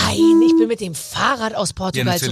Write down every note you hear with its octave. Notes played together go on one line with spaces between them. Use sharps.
E4